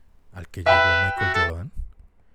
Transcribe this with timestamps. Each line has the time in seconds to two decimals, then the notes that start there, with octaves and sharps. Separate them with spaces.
0.66 B4 E5 G5 B5
1.19 F#4
1.34 A4